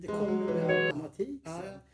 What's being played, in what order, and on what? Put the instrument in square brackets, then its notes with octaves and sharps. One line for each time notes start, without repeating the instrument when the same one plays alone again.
[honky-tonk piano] G#3
F#3
E3
[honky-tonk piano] F#3 [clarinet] C#5